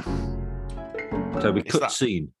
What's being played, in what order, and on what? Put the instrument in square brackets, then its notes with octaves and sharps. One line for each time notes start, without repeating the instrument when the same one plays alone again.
[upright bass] F1 [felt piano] F#2 C#3 F4 [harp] F#3 A3
[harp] E4 E5 G#5
[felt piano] A4 C7
[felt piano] F#1 A3 A#5 [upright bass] F#2 F#3 [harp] A#3
[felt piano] E1 C#5 E6 [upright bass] F3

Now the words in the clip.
So we cut that- scene.